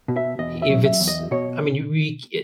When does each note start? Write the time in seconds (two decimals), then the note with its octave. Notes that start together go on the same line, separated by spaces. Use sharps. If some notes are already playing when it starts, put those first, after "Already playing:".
0.08 B2
0.16 E5
0.39 E2 D#5
0.62 E5
0.69 F#3
0.85 E5
1.00 E2
1.08 D#5
1.31 B2 C#5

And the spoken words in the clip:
if it's, I mean, we